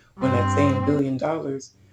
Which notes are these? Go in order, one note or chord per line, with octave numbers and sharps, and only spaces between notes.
G2 C4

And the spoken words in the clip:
when that same billion dollars,